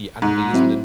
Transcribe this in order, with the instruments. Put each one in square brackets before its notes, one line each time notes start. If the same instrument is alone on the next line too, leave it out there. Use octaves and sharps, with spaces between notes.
[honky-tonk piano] G#2
[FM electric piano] F#3 C4 E4